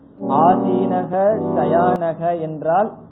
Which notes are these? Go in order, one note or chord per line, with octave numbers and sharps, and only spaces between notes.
B2 G3 A#3 C#4
G2 E3 B3 D4 F#4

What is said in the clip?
ஆசீனக ஷயானக என்றால்